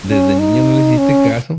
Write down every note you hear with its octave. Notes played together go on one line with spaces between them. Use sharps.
C#4
D#4
C#4